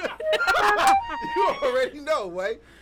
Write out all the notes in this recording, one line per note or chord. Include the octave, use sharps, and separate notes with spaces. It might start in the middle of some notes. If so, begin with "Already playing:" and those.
D#5
F6
G#4
G5
A#5
C#6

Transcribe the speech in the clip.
you already know, way.